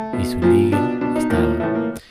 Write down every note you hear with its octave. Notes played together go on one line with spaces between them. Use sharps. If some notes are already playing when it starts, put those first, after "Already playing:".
Already playing: A3
B2
A#2 F3
B2 D4
B2 D4
D#4
A2 F3 A#3
A2 E3 A3
A#3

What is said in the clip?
y su ligue estaban,